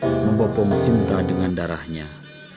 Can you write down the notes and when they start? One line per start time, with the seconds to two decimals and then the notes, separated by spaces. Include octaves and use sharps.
0.02 E2 C3 E3 G#3 A#3
0.20 G#3 A#3
0.37 G#3 A#3
0.54 A#3 C4
0.71 F2 C3 D#3 B3 C#4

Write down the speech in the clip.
membopong cinta dengan darahnya.